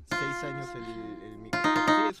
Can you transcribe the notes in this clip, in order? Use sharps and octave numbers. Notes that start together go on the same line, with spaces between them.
F4
F4
D#4
F4
D#4